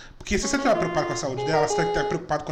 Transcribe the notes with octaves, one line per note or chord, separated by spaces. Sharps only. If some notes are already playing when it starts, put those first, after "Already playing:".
C#4
C#4
F4
G#4
A#4
G#4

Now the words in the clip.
Porque se você está preocupado com a saúde dela, você tem que estar preocupado com